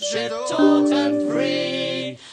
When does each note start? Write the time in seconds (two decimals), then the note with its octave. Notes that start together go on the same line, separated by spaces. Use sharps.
0.02 D5 G7
0.59 D4 G4